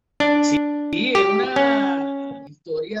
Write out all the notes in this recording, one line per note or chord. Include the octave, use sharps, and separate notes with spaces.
D4
G4
C#4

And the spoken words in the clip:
Sí, es una historia